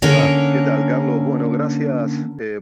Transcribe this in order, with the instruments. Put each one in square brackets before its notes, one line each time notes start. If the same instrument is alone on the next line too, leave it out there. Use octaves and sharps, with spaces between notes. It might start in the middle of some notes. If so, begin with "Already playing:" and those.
[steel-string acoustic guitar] D3 A#3 C#4 A#4